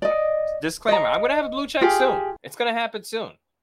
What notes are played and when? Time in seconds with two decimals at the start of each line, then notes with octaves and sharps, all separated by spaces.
0.02 D5 D#5
0.88 D#5 A#5
1.81 F4 G4 G#4